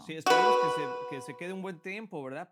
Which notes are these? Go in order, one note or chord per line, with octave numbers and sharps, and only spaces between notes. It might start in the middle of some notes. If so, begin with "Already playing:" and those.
F#4 B4